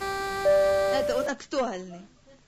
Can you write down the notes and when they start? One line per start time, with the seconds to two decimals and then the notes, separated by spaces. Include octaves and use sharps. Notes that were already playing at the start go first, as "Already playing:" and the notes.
Already playing: G4
0.45 D5